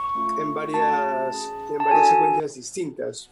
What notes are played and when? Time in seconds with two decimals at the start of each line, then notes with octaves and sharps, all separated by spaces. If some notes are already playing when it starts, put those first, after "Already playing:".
Already playing: C#6
0.15 A3 C#4 F4
0.73 A3 C#4 F#4 A5
1.32 C#4 G#4
1.80 A5
1.91 D4 F#4 A4 G#5